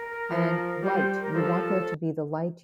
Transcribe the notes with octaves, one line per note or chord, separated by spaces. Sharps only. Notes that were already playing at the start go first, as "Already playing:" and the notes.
Already playing: A#4
F3
G3 C5
C5
A#4
F3 A4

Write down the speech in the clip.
And light, you want there to be the light.